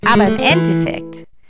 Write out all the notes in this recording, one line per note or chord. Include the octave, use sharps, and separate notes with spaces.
G#3
G#3
A3
C4
E3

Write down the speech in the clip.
Aber im Endeffekt,